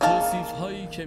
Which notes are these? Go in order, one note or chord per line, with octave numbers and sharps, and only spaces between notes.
A#3 D#4 G#4 F5 A5